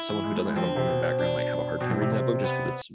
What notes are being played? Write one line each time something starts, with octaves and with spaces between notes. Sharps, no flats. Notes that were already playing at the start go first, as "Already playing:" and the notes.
Already playing: E4
E3
G#3
A3
G#3
F3 C4
D3
C3
B2
D4
B2 C4
A2
C3
C3
B3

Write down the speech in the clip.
someone who doesn't have a mormon background might have a hard time reading that book just because it's